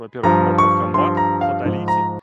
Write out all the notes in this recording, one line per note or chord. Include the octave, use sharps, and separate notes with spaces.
G2 F3 A#5
C#6
G2 F3 C6
A#5
F5
G#2 F3
A#5